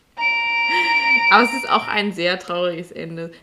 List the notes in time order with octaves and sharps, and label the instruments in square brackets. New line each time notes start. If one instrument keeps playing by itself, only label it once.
[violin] A#5 D7